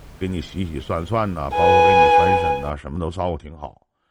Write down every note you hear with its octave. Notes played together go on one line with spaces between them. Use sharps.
B4 G#5